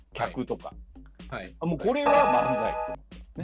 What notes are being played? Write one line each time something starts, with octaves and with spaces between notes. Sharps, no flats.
B4 D#5 G#5 A5 D6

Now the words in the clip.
客とか。はい。あもうこれは漫才と思った。